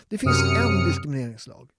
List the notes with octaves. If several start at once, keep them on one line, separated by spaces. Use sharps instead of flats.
F#2 C3 D#6 F6 C#7